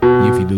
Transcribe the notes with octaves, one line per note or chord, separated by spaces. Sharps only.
B2